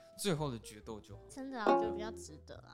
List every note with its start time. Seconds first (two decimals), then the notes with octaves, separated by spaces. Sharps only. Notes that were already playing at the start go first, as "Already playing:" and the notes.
1.67 F3 C#4